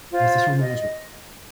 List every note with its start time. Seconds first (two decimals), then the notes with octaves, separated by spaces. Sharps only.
0.12 F4 C5
0.60 D#5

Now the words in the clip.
euh, c'est sur le management.